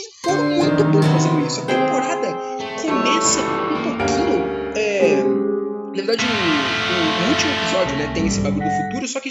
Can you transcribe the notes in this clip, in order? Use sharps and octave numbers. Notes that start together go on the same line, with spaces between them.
D3 C5
C3 D#3
C3 F#3 B3
C4 G#4 C5 G5
A3
E3 G3 A3 D#4 C5 C#5
C#2 E3 G3
A#3
D2 G3 C#4 A#4 F5 D7
G#3 C#4 G4 C5
A3 F4
C2 C3 A#3 C#4 A#6 B6
A#1 G#2 G3 A4 D7
F#5 A#6 B6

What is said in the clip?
foram muito bom fazendo isso. A temporada começa um pouquinho. é, Na verdade, o, o, o último episódio, né, tem esse bagulho do futuro, só que